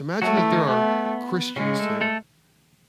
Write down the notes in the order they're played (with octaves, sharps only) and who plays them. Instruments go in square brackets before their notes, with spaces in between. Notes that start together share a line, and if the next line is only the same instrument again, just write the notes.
[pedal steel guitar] F#3 F#4 [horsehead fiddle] A3
[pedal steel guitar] E3 E4
D#3 D#4
[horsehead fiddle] A3 [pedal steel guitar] B3
[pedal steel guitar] C#3 C#4 [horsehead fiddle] G#3
[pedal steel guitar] A3 A4
A3 A4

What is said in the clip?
Imagine that there are Christians there,